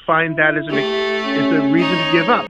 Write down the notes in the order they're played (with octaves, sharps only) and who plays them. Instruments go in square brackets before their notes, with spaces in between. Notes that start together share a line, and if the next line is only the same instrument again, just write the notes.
[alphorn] E4
[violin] A3 [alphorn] G4
[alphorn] C#4
[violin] D#4 C#5
[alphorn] G#2